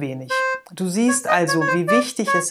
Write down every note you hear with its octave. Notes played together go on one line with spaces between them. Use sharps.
C5
C#5
D#5
C#5
C#5
C5
D5
C#5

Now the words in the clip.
wenig. Du siehst also, wie wichtig es